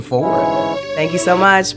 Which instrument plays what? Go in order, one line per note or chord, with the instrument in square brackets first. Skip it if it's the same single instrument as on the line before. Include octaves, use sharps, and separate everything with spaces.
[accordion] G#2 E3 G#3 C#4 E4 [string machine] C#5
[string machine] C#5
E4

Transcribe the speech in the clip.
forward. Thank you so much.